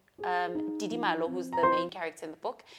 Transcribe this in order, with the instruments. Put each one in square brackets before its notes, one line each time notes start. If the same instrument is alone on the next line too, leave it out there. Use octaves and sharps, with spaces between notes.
[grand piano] G#4
D#4
F3
C4
[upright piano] A#5
[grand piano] F3 [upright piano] C5 C6